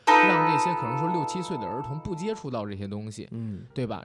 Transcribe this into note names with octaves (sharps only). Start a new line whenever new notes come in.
D#4 F4 A4 B4